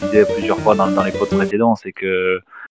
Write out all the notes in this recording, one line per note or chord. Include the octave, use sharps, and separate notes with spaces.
D4
D5
A#4
E4
D#3
A4
D4
D#5
B4
G3